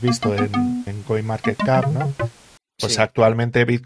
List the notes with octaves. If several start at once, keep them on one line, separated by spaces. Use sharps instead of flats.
A#3
A#3
B3
B3
A#3
G#3
F#3
C#3
D#3
D#3
C#3
A#2